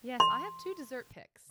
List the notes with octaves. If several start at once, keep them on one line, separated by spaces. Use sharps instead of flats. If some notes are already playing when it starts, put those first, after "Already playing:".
C6